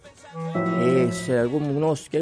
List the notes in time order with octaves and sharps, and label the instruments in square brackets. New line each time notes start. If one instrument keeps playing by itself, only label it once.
[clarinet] E3
[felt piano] A2 F#3 [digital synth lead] F3 [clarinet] E5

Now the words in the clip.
es algo, unos, ¿qué?